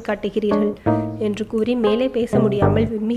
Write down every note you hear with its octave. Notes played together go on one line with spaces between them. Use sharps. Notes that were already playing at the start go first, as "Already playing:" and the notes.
G#3 D4 C#5
A2 A#3 D#4
G#4 C5
C3 G#3
G1 D4 G4 G#4 A#4 D5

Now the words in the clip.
காட்டுகிறீர்கள்? என்று கூறி மேலே பேச முடியாமல் விம்மி